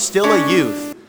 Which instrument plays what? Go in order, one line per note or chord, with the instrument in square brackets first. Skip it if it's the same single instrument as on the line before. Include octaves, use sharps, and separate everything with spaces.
[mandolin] C#4 [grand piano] D4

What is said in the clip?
still a youth,